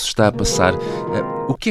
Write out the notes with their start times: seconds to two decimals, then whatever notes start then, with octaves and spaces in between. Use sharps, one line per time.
0.18 B2
0.34 C#3 A#3
0.49 D#3 E3 F#3 G#3 G#4 B4
0.85 G#3 D#4 F4
1.07 D#3 C4 D#4 F4 A#4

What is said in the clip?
se está a passar, o que